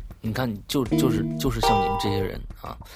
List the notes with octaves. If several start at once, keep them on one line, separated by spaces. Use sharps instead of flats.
D#3 A#3 E4
G4 A#4 B5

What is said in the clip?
你看就就是就是像你们这些人啊，